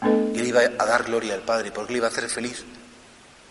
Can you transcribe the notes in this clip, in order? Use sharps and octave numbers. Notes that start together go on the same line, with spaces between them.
A3 B3 D4 A4 B4 D#5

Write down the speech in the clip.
y Él iba a dar gloria al Padre, porque Él iba a hacer feliz